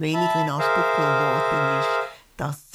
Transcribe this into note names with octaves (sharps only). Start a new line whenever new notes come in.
E5 A5 B5
G#4 A#4 C5 E5 F5